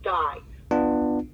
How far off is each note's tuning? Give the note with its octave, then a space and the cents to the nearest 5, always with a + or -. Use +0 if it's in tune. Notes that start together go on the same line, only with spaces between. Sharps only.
B3 +0 D4 +20 F4 -5